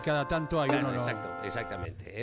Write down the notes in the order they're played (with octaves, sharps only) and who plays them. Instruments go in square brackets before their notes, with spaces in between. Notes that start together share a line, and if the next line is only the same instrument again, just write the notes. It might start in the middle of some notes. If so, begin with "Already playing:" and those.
Already playing: [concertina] D4 F4 C5
[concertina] C4 A4 F5 [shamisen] D4